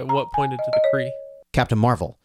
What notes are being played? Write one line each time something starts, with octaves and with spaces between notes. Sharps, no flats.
A#5
G#5
D#5
D#5
C#5